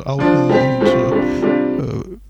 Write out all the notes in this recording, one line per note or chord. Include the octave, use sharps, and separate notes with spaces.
F3 D4 F4
G3 C4 G4
A2 G3 C4 F4
C3 G3 D4 F4
C3 G3 D4 F4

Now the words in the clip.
outen und äh, äh,